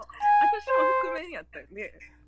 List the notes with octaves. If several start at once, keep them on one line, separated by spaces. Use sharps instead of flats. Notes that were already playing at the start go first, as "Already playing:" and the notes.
G#5
C5